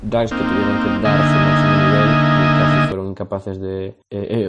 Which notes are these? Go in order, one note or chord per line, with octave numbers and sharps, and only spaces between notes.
A#3 C4 D#4
D3 A#3 D#4 D#5 E5 G#5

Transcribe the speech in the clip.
Drags que tuvieron que dar su máximo nivel y casi fueron incapaces de, eh, eh,